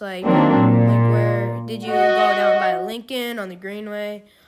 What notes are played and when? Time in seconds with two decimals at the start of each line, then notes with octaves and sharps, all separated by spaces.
0.25 D#3 F#3 A#3 C4 D4
0.58 A#2
1.89 F#4 D#5